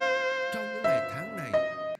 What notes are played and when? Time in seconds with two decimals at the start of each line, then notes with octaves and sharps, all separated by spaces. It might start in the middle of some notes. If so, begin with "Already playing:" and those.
Already playing: C5 F5
0.84 E5
1.53 D#5